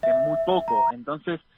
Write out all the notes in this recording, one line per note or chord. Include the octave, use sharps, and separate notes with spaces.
E5
A#5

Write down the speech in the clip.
es muy poco. Entonces,